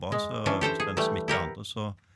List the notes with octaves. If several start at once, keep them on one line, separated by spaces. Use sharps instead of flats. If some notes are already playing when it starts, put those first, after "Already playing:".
G#3
E3 C#4 D4
G4 A4 C5 G5
G#4
E3 G3 A3
E4 G4 A#4 F#5